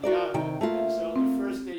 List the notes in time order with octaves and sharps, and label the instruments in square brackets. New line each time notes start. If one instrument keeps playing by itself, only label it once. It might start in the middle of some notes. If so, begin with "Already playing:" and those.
[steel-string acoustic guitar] F#4 A#4 D5
C3 D#3 G5
A3 A#3 F4
[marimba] C4